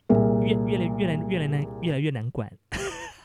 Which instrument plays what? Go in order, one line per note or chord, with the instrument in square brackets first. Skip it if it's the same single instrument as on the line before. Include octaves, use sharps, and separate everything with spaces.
[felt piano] C2 A#2 G#4 A#4 E5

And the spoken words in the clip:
越越来越来越来难越来越难管。